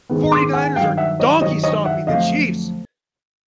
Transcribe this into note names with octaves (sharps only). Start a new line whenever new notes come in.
G#2 D#3 G#3 B3
C6 D6
F#5 G#5
G2 D#3 F#3 F5 G5
E5 F#5
C#5 D#5
G2 D#3 F#3 C#5 D#5
C#5 D#5
E5 F#5
F2 D3 F#3 A3 D#5 F5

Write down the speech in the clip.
49ers are donkey stomping the Chiefs